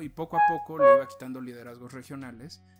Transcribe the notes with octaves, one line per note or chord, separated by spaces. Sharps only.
G#5
C#5